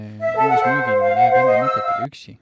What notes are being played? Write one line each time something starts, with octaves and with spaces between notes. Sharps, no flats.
E5
A4
F#5
C5
C5
F5
F#5
C5
D#5
E6
F5